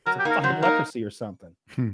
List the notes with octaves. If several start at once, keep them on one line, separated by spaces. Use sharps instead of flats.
F#3 A#4
G4
A#3 D#4
A#4
F#3 C5
A#3 D#4 A#4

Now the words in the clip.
It's a fucking Mhm. leprosy or something.